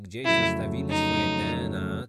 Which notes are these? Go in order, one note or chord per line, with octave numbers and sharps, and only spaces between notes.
F2 C#3 F#3 A3 E4
D#4